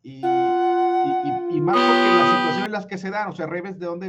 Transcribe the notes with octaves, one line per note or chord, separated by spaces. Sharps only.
F4 F#5
B3 G4 C#5 D#6